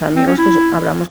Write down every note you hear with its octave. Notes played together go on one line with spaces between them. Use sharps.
C4
C#4
E4